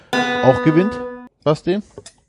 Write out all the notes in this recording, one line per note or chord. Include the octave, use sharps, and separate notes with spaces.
B3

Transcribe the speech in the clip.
auch gewinnt. Basti.